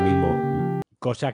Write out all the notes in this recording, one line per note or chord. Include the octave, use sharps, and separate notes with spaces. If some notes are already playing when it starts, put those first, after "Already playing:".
Already playing: G4
C#3
A#3
C#3
F3